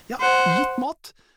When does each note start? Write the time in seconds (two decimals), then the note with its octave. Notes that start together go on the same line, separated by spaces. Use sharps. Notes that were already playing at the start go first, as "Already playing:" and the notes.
0.20 C5 F#5